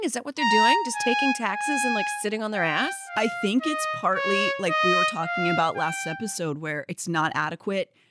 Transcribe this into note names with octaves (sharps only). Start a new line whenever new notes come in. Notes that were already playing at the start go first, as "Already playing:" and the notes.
A#5
G#5
G#5
G5
F5
D#5
C#5
D#5
F5
G5